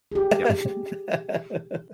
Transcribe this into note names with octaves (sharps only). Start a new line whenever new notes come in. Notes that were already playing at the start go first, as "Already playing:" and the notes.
G4 G#4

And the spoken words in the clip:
ja.